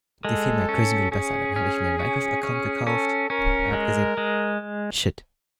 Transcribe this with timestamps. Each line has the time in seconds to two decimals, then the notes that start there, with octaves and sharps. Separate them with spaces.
0.25 G#3 A4
0.69 C#4
1.12 C#4 G#4
1.56 C#4
1.99 C#4
2.43 C#4
2.86 C#4 A4
3.30 C#4 A#4
3.73 G#3
4.17 G#3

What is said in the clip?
gefiel mir Crazy Noodle besser. Dann habe ich mir einen Minecraft-Account gekauft und habe gesehen, shit,